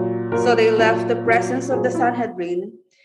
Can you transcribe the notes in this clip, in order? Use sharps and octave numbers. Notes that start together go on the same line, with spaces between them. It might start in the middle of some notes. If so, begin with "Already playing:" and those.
Already playing: A#2 F#3
A#2 F#3 A#4
A#2 F#3
A#2 F#3
A#2 F#3 G#4
E4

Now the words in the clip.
So they left the presence of the Sanhedrin,